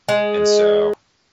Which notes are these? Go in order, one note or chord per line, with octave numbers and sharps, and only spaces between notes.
G#3